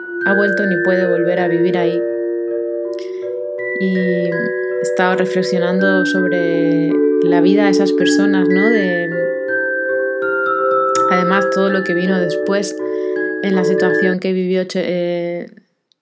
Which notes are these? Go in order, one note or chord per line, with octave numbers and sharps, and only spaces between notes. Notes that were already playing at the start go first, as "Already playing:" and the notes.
Already playing: F4 F#6
G6
A#4 D5 G#6
F4 A6
A#4 D5
F4 A#6
A#4 D5
F4
A#4 D5
F#4
B4 D5
F#4 B6
B4 D5 A#6
F#4 G#6
B4 D5
F#4
B4 D5
D4 G6
F#4 A4
D4
F#4 A4
D4
F#4 A4
D4 G#6
F#4 A4
B6
A#6
E4 A6
G4 C5
E4 G6
G4 C5
E4 F6
E6
G4 C5
E6
E4 E6
G4 C5 G#6
D#4 A6
F#4 A4 D5
D#4
F#4 A4 D5
D#4 G#6
F#4 A4 D5
A6
D#4 G#6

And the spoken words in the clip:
ha vuelto ni puede volver a vivir ahí. Y he estado reflexionando sobre la vida de esas personas, ¿no? De además todo lo que vino después en la situación que vivió eh,